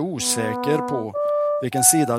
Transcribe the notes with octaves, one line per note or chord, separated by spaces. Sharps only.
B3
D5
F#5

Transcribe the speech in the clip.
osäker på vilken sida